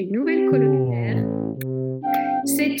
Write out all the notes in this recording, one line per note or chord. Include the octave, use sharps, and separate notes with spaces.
C4 G4
A1
C3
G1 C4 D4 F5 G5
A#1 C#4